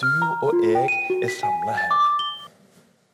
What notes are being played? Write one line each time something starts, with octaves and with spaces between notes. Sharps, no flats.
F6
A#5
F4
G5
D#7
F#4
B6
G#5
A6
D6
G7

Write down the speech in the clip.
du og jeg er samla her.